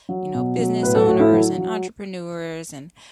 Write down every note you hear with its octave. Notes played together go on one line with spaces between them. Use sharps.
F#3
B2
F#3
A2 B4
A4
A2 F#4
E4 A4
F#3
F#3